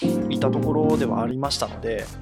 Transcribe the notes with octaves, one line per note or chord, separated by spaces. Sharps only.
G#2 G3 A#3 F4 C5
A#2 G#3 C4 D#4 G4
G2 D#3 A#3 F4